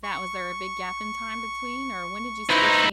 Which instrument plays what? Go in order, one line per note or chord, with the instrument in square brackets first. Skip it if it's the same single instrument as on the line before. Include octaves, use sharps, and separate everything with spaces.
[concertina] C#6
[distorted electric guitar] D#4 E4 [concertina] B4 C5 C#6